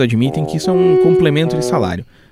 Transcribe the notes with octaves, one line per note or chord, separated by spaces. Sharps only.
D#2
F#4
B2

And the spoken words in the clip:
admitem que isso é um complemento de salário.